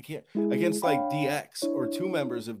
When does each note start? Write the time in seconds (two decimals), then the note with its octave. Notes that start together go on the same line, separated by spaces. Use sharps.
0.35 G#3 E4 G#4
0.82 D4 C#5 F5 G5 B5
1.62 D4 E4 C#5